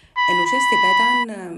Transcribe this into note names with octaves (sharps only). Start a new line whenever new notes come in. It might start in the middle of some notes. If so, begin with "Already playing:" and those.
B5
B5